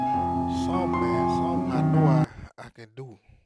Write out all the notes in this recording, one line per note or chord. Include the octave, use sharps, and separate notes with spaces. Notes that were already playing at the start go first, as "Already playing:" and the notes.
Already playing: C3 G#5
F2
C3
F3
F3 C#6
F3 C6
C3 G#5
C3
F#2
D#3
D#3